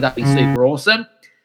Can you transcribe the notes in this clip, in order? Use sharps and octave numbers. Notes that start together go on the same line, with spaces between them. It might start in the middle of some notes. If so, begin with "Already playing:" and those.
C#3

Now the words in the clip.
That'd be super awesome.